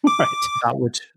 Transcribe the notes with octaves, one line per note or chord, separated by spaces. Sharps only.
D6